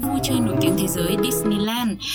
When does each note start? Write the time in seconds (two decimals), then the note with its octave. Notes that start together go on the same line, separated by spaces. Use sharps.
0.03 G#2 C#4
0.18 C3
0.27 A2
0.34 D#4
0.51 C3
0.57 D#4
0.66 C#4 E4
0.75 E3
0.97 E3 G#4
1.08 A4
1.18 E4 G#4
1.45 E4 G#4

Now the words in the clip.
vui chơi nổi tiếng thế giới Disneyland.